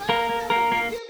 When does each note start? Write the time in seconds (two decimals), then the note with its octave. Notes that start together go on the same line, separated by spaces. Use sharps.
0.09 A#3 A#4
0.29 A#3
0.50 A#3 A#4
0.72 A#3